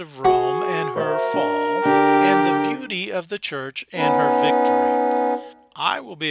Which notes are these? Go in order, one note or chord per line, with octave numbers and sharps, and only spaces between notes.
F#4 G#4
A#4 C5 D5 E5
D4
D3 D4 G4
B3 C#4 D#4 B4